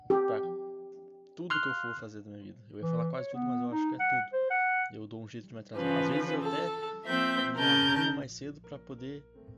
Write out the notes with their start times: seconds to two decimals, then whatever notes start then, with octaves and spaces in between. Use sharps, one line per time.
0.10 G4
1.50 C6 F6 F#6
2.81 E3
3.17 C#5
3.33 B3
3.72 D#4
4.00 F#5
4.33 C5
4.50 F#5
5.75 C#3 E3 F3 C#4 B4
6.42 A4
7.05 F3 A#3 C4 E5 G6
7.56 C#3 A#4 A5 G6